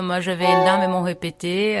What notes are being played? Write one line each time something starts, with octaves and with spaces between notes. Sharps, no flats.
F#4 C#5 A5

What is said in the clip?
Moi, j'avais énormément répété.